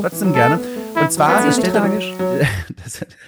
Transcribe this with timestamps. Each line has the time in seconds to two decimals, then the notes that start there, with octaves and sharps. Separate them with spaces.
0.12 E3
0.24 F#3
0.35 A3 A4
0.56 B3
0.76 A3
0.96 E3 E4
1.17 F#3
1.27 B3
1.37 A3
1.57 A3
1.65 F#3
1.74 E3
1.82 F#3
2.19 F#3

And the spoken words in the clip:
trotzdem gerne. Und zwar, das stellt, dann, das,